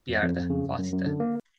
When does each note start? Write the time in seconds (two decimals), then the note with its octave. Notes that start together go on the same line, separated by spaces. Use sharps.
0.09 F2
0.22 F2
0.36 F2
0.50 C#3
0.64 F#2
0.78 F#2
0.92 F#2
1.06 D3
1.20 A#3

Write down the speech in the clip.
bir yerde Fatih'te.